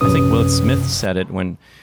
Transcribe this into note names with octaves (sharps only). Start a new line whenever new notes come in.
A#1 F#2 C3 C#4 B4 D#6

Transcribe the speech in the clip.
I think Will Smith said it when